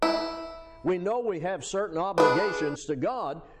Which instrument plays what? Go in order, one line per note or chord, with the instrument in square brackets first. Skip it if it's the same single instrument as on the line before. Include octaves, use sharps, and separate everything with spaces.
[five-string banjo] E4
[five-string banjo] D4 G#4 [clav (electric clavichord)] B4